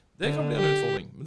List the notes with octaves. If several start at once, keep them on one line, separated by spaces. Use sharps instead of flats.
D3
G4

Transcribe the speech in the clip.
det kan bli en utfordring.